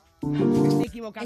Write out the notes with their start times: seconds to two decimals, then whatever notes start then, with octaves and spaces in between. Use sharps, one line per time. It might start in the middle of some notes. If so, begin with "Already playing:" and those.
0.23 D3
0.39 G3 A#3 F4
0.56 D3